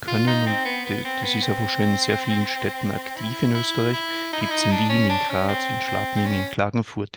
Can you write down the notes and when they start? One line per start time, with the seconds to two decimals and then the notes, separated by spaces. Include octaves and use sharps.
0.08 F4
0.27 D#4
0.46 C4
0.65 B3
0.85 B3
1.05 C4
1.23 B3
1.43 C4
3.16 E4
3.54 E4
3.93 E4
4.33 D#4
4.42 E4
4.51 D#4
4.71 D4
4.90 C#4
5.09 D4
5.29 C#4
5.48 C4
5.87 C4
6.16 C4
6.25 C#4